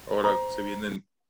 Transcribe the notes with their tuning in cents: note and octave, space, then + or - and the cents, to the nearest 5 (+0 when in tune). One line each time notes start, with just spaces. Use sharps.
C5 -15 A#5 +15